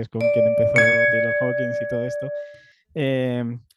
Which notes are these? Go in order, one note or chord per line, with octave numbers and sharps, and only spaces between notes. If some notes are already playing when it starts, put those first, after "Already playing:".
D5
G#6 C#7